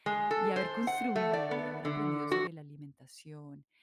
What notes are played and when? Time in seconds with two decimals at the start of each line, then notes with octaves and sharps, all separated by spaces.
0.06 G#3
0.31 A4
0.56 C5
0.87 F#5
1.16 A3
1.33 D5
1.51 B3
1.85 D3
2.32 F#4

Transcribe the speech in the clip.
Y haber construido y haber aprendido sobre la alimentación